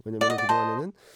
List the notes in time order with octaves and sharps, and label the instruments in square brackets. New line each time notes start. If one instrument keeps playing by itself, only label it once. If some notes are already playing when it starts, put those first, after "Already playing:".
[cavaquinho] D5 [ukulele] F#5
[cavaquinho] D#5
D5
[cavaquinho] C5 D#5 [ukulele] A5